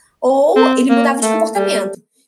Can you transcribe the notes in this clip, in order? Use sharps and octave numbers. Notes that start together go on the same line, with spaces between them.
C4
A#3
A3
G3